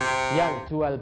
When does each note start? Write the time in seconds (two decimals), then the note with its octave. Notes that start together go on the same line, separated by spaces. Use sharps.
0.01 C3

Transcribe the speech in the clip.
yang jual